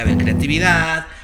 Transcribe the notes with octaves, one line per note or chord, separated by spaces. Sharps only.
E2 G2 A#3 B3
A1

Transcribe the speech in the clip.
haber creatividad,